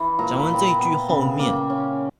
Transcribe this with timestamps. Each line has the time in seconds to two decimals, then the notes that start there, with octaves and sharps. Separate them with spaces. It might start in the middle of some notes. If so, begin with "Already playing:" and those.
Already playing: E3
0.19 A#2 A#5
0.40 B5
0.50 A#2 G5
0.59 A#5
0.79 B3
1.09 C#3
1.39 A#3 G5
1.70 C#4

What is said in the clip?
讲完这一句后面，